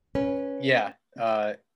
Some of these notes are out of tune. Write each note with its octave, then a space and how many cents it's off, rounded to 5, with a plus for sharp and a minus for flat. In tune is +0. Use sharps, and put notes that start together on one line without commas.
C#4 +0 B4 -10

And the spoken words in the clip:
Yeah, uh,